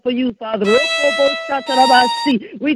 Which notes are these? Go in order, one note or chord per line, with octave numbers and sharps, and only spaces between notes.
E5
A#5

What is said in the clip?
for you, Father. We